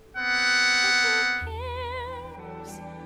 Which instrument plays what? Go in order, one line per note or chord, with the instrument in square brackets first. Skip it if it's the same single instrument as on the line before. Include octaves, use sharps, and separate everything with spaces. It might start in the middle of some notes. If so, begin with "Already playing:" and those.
[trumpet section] B3 C4 F#5